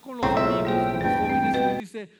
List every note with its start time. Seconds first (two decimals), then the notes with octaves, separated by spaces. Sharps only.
0.23 B1 A2 C#3 C4 A#5 C#6 G6
0.37 F4 E5
0.65 A#3 F4 C5 G5
1.01 E2 G2 A3 G5
1.29 C4
1.54 B2 B4 A6